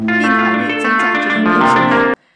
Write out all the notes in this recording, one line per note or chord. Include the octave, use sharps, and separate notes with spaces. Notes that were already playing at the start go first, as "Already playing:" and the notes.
Already playing: A2
F4
A3
F4
D4
A4
A3
F4
D4
D4
A3
F3
C3 A#3
C4 D4
A#3